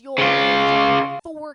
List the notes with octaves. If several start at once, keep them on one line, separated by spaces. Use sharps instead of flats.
C#3 F4